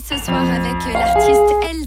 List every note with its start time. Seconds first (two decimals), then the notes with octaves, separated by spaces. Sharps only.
0.12 F7
0.28 F2
0.95 F5
1.15 G#4